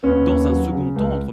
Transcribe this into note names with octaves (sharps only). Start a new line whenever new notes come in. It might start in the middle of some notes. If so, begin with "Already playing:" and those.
D#2 B3 C#4
D#2
F#3
C#3
C#2